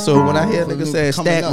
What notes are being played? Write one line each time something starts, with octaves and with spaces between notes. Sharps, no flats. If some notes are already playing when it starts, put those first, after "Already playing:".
Already playing: G#3
G2 B5
D#3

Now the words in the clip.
So when I hear niggas new- say stack up.